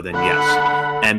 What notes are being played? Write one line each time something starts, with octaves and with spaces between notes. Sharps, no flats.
D3 A4 F#5 B5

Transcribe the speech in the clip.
then yes. And